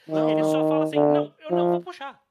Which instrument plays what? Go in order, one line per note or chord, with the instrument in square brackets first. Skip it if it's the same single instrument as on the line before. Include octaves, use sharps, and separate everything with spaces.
[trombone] D#3
D3
F3